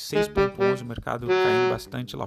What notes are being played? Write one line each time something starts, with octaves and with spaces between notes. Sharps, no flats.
G#3
G3
G3
F#3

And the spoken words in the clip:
6,11%, o mercado caindo bastante lá